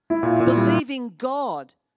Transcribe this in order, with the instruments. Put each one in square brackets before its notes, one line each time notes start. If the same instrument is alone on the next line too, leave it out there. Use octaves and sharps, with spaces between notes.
[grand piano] E4
[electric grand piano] A#2 [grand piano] F4
[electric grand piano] A#2
[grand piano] E4
[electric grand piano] G3